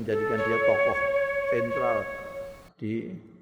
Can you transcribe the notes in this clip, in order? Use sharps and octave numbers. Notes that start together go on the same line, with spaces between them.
A4
C#5
C#5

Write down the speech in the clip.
menjadikan dia tokoh sentral di